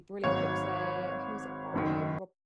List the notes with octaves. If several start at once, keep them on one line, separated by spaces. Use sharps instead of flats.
G#1 G#2 F#3 C#5
F#1 F#2 D#3